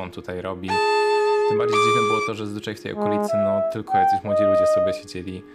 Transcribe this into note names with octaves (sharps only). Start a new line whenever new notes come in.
G#4 A5
D6
G#3
E5
G5
D#5